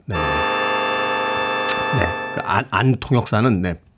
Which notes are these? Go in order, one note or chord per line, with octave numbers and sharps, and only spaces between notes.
G#2 C3 A#3 A4 A5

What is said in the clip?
네네네. 네. 그 안, 안 통역사는, 네.